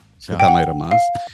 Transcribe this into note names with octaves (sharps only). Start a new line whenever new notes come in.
G5
F#5
F5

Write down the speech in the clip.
cât Da. a mai rămas,